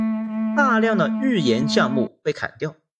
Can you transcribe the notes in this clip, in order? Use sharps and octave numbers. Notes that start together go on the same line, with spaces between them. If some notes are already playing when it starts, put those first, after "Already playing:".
Already playing: A3
A3
A3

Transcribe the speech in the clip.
大量的预研项目被砍掉，